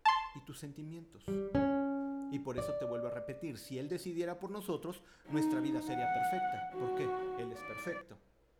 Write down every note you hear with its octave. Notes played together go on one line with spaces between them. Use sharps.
A5 C6
G3
C#4
D5
D#4
F#5
F#4
D5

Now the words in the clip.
y tus sentimientos. Y por eso te vuelvo a repetir, si Él decidiera por nosotros, nuestra vida sería perfecta. ¿Por qué? Él es perfecto.